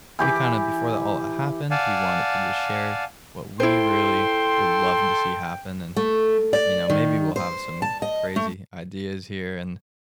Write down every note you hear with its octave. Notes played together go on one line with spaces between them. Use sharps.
E3 G4 D6
D5 F5 F#5 G#5 A5
E4 A4 C5 G5 C6
A3
D5
D#3
C5
A5
D#5
A3